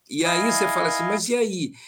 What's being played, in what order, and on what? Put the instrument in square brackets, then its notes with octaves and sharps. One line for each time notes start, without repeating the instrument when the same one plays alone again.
[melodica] E4 D#5 F5 G#5